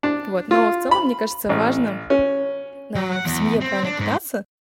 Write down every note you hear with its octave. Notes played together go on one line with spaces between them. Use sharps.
D4
F4
B5
A1
C#4
F#3
F#5
E2
C4
D4
G#2